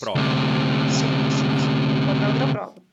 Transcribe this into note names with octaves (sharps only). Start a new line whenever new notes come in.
D2 C3